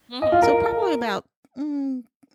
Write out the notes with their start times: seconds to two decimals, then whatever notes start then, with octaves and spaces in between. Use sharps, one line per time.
0.22 D#5
0.32 F4
0.42 A#4